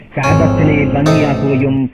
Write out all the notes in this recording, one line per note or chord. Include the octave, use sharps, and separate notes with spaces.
G#1 F2 C4 C#4
A1 C3 D#4 A4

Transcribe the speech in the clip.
കാബത്തിനെ ഭംഗിയാക്കുകയും